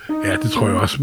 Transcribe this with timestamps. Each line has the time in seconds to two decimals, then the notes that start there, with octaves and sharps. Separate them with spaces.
0.09 D#4
0.56 A#3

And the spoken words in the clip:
Ja, det tror jeg også.